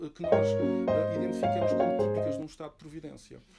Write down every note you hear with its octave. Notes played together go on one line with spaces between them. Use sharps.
D#5
G#2 A#4 C#5
F#3 A#3 C#4
G#2 C5 D#5
F#3 A#3 C#4
G#2 C#5 F5
C5 D#5
F#3 A#3 C#4
C#5 F5
G#2 G#4 C5
C5 D#5
C#4